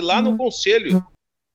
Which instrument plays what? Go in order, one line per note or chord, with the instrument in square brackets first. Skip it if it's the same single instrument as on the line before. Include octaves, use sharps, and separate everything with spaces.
[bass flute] A3
F#3